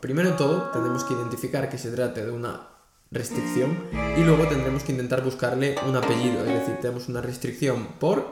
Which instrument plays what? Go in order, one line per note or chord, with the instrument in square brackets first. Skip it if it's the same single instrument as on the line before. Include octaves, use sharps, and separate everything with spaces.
[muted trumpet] C#4 [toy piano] C#5 G#5 D#6
[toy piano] E4 D#5
[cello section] F3 A#4 [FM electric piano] A#3 D4
[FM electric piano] A#1 D#3 A3 [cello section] E4 G#4 D5
[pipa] C3 G#4 D5
[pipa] F3 A#3 D4 [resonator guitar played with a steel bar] G#3 C#4
[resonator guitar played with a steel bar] F4
C#4 F#4 C#5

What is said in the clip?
Primero de todo, tenemos que identificar que se trata de una restricción y luego tendremos que intentar buscarle un apellido, es decir, tenemos una restricción por